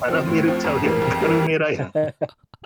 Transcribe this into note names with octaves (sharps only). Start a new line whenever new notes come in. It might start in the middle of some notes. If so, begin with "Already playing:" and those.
F3 C4
A2
F3 C4
F2
E3 G3 A#3
F2
E3 G3 A#3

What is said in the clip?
カ。ラメルちゃうやん。カルメラやん。